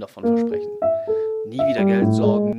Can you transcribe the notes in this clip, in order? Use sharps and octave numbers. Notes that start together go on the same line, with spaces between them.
A#3
G#4
E5
A4
E5
G3
A2
G#3